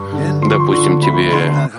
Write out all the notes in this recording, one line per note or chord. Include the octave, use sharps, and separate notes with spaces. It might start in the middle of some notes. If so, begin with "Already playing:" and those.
Already playing: G2 C#6
D3
F3 C6
C#6
C6
D3 C#6
D2 B5
D3 C6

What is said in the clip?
допустим, тебе